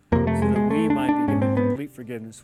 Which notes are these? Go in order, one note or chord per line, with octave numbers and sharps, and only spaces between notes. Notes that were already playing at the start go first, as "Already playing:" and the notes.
F2 C3 A#3
A3
G#3
G#3
A3
D4
D4
G#2 C#4
C4
B3